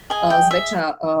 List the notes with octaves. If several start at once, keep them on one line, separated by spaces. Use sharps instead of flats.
G#4 D#5 G#5
G5
E5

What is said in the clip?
zväčša